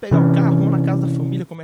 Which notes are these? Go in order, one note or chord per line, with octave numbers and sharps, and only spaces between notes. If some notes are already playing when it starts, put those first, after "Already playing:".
C3 E3 C#4